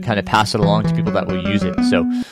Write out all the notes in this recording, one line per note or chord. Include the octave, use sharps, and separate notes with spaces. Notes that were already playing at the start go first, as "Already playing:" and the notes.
Already playing: F#3
E3
E3
F#3
F#3
G3
F#3
B3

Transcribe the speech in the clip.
kind of pass it along to people that will use it. So,